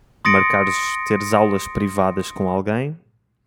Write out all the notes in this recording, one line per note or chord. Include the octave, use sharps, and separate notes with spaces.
C6 D#6 A6 A#6 C#7 D7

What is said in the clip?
marcares, teres aulas privadas com alguém